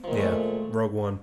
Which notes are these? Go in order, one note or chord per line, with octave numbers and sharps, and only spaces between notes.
A#2 D#3 F3 G#3 A3